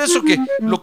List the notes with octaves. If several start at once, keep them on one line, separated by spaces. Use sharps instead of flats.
F4
D#4
C4
C#5
A3